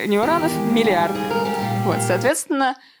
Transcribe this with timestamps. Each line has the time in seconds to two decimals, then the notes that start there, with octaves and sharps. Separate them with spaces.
0.23 E2 G4
0.38 D#3
0.54 G#3
0.70 D#2
0.85 C#3
1.00 G3
1.15 D#2 G#4
1.30 C#3 A#4
1.45 G3 G4
1.61 A#2
1.76 G3
1.92 A#2